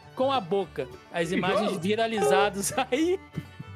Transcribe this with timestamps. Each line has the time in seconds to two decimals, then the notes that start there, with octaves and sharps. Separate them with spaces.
2.17 G5
2.22 G#4
2.26 C#5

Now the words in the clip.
com a boca. As imagens viralizadas aí.